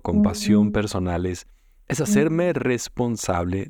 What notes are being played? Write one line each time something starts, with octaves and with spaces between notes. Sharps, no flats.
G#3
G#3
G#3